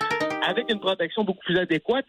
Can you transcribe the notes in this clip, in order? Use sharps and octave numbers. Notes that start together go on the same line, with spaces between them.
A4
A#4
D#4
G4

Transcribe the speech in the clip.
avec une protection beaucoup plus adéquate.